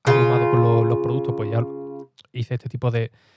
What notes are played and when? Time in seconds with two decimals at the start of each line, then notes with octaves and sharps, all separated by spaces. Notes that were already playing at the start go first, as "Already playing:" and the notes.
0.07 C#3 F4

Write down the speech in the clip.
abrumado con los productos, pues ya hice este tipo de,